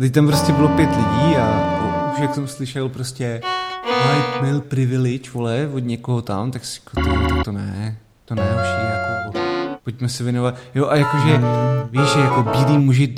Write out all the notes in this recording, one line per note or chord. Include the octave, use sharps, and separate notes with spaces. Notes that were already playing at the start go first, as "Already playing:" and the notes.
F2 D#3 C#4 D4 D5
F#4
A#3 B3
D#2 C#4 F#4 F5 B5
F#2 F4 C#5 E5
F5
D3 F3 B3 C#4
A5 B5 E6 F6
C3 A3 A4 F5 A#5 F#6
D4 A4 D5
F3 C#4 G#4 A4 D6 F6
E3 C#4 F#4 B4 B5 C#6
E3 A3 A#3 C#4 D#4 A4